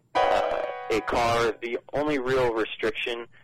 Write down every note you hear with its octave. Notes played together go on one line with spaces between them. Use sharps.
B4 C#5 D#5 F#5 G5 B5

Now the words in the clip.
uh, a car. The only real restriction